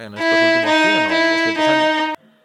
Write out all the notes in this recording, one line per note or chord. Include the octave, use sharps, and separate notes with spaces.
E4
D#4
E4
D#4